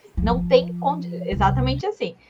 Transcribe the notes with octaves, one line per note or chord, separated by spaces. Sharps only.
F3
C2